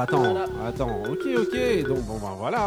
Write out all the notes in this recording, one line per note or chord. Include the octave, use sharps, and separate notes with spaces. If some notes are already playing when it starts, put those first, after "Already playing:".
F#4
F#4
G#4
F#4
F4
F#4
G#4
G#4
F#4